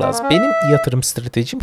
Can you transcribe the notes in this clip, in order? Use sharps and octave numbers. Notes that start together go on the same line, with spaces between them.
C4
A#3
C#4
E5